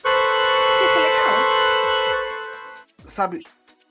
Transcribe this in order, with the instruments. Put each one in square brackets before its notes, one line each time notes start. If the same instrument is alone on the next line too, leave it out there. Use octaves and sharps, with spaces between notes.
[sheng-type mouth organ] A4 B4 C5 C#6 F#6